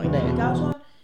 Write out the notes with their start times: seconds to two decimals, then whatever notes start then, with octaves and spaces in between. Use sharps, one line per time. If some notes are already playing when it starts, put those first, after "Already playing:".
0.04 E2
0.24 B2 B3
0.43 E2